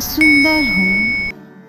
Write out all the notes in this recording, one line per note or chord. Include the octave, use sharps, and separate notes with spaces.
C#7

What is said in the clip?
सुंदर हूँ।